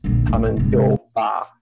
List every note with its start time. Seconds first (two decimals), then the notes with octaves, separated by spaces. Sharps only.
0.04 A#1 D3
0.27 A2 A3
0.57 G#2 C3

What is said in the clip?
他们就把